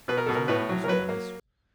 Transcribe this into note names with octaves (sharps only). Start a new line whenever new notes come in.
B2 B4
A#4
B2 A4
A#4
A2 B4
F#3
A#4
F#3 B4
A#3